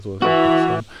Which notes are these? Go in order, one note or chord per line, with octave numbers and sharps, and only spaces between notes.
E3 F#4